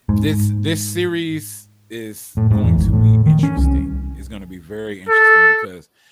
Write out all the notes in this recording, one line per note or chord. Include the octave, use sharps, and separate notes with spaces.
G#2
A2
G#2
E2
G#1
A2
D#3
C#4
C2
A4